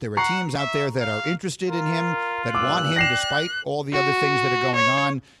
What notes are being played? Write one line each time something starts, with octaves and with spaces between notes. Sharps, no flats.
F#5 A#5 C#6 C7
E5
F5
F4 A#4
G2 A#2 D6 E6 F#6
D5 G5 A#6 C7 E7
F#4
C#5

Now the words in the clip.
there are teams out there that are interested in him, that want him despite all the other things that are going on,